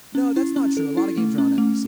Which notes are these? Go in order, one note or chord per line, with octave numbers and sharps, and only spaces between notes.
C#4
E4
C#4
A4
E4
A3
C#4
A3